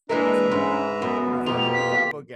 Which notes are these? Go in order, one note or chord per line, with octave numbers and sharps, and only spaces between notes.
E3 G#3 A#3 D4 B4 E5 A#5
G#2 C#4
F#2 B3
F2 B2 A#3 F4 G4 F7
B6